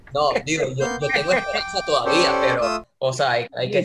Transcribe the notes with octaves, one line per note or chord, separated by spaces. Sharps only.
A#3 B3 C6 G6
G5 D6
C#4 G4 A4 C5 D5
A3 F4 D#6 E6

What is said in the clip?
No, digo, yo, tengo esperanza todavía, pero, o sea, hay, que...